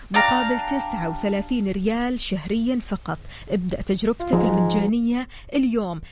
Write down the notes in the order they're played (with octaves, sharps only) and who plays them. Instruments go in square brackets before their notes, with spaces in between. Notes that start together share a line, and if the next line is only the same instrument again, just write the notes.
[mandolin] D4 G4 F5 A#5
[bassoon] F4
[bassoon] G#2 [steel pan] F3